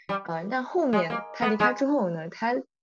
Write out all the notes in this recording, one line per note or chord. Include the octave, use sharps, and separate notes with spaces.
G3
G#3
A#3
B3
G#3